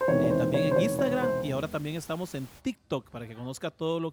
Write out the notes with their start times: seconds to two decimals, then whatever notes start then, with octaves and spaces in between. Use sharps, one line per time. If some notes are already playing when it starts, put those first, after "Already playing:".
0.01 C5
0.08 E1 E2 C3 D#3 C#5
0.24 C#5
0.31 C5
0.54 C#5
0.71 C5
0.76 C#5
0.99 C#5
1.22 C5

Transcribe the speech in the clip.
eh, también en Instagram y ahora también estamos en TikTok para que conozca todo lo